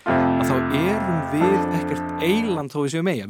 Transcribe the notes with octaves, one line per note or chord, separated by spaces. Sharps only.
F2 C3 A3 F4
F2 F3 D4 A4